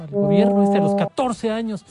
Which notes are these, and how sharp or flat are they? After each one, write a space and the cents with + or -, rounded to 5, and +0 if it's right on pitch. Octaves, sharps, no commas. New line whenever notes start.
G3 +35